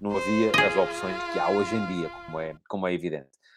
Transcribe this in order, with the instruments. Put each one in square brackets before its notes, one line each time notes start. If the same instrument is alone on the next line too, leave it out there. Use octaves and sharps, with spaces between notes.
[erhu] C5
[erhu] F4 [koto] G#4 D#5